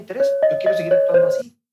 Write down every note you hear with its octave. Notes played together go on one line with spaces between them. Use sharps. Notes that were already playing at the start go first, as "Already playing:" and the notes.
C#5
D#5
D#5
C#5
C5